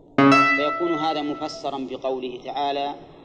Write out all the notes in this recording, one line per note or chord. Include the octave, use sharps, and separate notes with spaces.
C#3
E5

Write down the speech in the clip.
فيكون هذا مفسرا بقوله تعالى